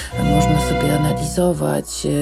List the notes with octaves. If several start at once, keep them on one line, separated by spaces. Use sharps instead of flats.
B1 B4 F5 B5